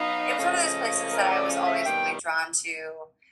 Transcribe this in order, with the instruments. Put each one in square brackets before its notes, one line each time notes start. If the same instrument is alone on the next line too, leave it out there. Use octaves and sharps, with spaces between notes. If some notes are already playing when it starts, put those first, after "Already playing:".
Already playing: [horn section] F#3 B3 D#4 [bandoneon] F5
[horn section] C#3 F3 A3 C#4 [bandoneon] D#5
[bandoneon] A#4
D5
E5
[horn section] C3 D#3 G3 B3 [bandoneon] G5